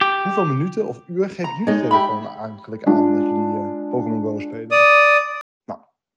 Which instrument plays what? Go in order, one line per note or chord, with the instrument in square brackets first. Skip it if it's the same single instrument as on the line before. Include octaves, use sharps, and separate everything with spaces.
[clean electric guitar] G4
[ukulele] A#5
[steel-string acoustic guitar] G#3 D#4 [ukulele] C#5 D#5
[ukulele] G4 E5 B5
[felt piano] G#3 D4 F4
[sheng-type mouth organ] D5 D#6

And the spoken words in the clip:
hoeveel minuten of uur geeft jullie telefoon eigenlijk aan dat jullie eh, Pokémon Go spelen? Nou,